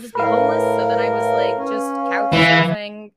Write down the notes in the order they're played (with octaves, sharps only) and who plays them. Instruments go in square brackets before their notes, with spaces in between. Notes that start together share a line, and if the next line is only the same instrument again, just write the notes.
[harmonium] A2 A#4 [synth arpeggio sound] B4 F5
[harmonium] C#4
[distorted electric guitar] E3